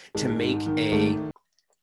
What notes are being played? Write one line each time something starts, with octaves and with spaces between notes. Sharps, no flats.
G#1 G#3
G#2
D#3
G#1 A3